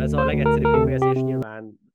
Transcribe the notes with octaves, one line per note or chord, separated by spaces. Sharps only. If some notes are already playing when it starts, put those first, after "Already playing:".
Already playing: D2
C5
D2
A#4
A#4
C3 A4
G4
C3